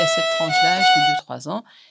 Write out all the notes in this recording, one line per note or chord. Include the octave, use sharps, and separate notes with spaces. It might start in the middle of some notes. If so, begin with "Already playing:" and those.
Already playing: E5
F#5
F#5